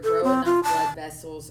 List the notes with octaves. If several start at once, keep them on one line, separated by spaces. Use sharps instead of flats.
A4
C4
F4
A5